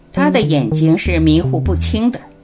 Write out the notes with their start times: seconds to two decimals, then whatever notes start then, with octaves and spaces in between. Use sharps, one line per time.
0.17 F#3
0.42 D3
0.72 D#3
1.06 D#2
1.44 C3
1.66 E2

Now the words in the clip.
他的眼睛是迷糊不清的。